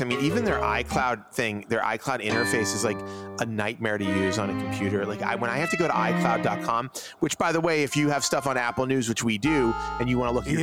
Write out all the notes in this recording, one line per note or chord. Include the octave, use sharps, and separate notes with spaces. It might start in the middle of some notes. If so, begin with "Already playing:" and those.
B3 C#4 G#4
G#2 D4 F#4 B4
D2 C#3 C4 D#5
C3 G#3 G5
G2 D5
D#4 B4
G#2 C4
G3
E5
F3 D#4
F5 C6
A1 G#4 A4 F6
E5
C2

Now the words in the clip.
I mean, even their iCloud thing, their iCloud interface is like a nightmare to use on a computer. Like I, when I have to go to iCloud.com, which by the way, if you have stuff on Apple News, which we do, and you want to look at your